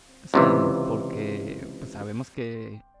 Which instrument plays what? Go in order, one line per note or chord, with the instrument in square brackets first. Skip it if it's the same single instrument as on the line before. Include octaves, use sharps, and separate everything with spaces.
[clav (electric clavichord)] C#2 C3 E3